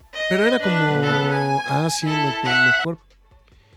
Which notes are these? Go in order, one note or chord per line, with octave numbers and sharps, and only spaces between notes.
D#5
D4 B4
B3 A4
G#5
E4 A4
E5 F#5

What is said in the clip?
Pero era como. Ah, sí, me- como mejor.